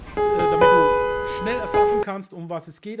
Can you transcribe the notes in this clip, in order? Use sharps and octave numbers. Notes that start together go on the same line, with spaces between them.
G#4
G#4
B4
G#4